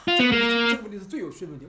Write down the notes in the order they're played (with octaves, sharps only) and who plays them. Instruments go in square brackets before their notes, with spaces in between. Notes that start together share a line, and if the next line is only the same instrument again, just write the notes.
[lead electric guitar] F4
B3
A#3